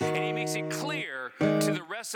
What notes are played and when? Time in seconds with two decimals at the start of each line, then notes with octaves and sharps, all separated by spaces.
0.01 D#3 F#4
1.41 D#3 G#3 D5